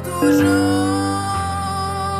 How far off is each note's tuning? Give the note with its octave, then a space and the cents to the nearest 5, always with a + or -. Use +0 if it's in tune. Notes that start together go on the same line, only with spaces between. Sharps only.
D4 +0 B4 -15